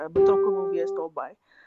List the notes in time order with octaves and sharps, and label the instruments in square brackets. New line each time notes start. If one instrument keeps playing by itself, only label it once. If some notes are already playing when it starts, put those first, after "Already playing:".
[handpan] G4